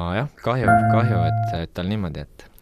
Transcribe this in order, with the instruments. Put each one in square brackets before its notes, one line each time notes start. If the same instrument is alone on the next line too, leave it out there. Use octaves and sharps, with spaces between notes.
[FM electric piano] A2 F5